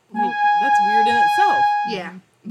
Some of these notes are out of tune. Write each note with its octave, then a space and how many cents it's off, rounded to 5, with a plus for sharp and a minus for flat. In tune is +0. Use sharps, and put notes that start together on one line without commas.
G#5 -5